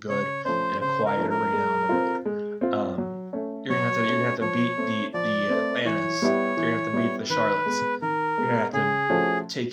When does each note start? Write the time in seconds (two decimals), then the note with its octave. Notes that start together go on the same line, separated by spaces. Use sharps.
0.09 C#3 C#5
0.45 F3 A3 C#4 C5
0.81 C#3 C5
1.06 A#4
1.17 F3 A3 C#4
1.30 A#4
1.53 G#3
1.89 C4 F4
2.25 G#3
2.61 C4 F4
2.98 F#3
3.33 A3 C#4
3.69 F#3 C#5
4.06 A3 C#4
4.41 F3 C#5
4.78 A3 C4
5.14 F3 D5
5.49 A3 C4
5.85 E3 C#5
6.22 G3 B3 E4 G4
6.57 E3
6.93 G3 B3 E4 G4
7.30 D#3 B4
7.66 G#3 B3
8.02 D#3 A#4
8.38 G#3 B3
8.73 C#3 G#4
9.10 F3 A3 C#4 F#4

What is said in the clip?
good in a quiet arena on the road. Um, you're gonna have to you're gonna have to beat the the Atlantas. You're gonna have to beat the Charlottes. You're gonna have to take